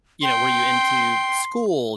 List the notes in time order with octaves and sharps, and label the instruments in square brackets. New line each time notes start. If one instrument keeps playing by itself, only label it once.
[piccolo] G5 [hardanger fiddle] C6